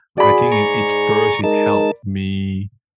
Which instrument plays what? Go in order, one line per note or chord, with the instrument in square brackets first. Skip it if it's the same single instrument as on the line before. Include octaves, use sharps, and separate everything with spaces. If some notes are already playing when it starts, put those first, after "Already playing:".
[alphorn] F#4 [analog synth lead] G#4 [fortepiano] D5 B5
[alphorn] G#2 [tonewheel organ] A#5 C#6
[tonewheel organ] G#3 D#4 A5 [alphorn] A#4